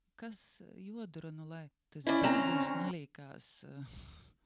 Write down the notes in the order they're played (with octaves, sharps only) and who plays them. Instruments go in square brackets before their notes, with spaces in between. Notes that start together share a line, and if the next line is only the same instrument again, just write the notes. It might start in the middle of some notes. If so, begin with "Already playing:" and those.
[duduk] C#4 [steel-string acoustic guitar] E4 D5
[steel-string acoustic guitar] D3 C4 A#5